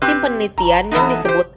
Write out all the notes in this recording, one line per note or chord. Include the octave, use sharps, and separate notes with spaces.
C4 G4 B4
A#5
E3 F#3 A3 B3 D#4
G4 C5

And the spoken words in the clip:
tim penelitian yang disebut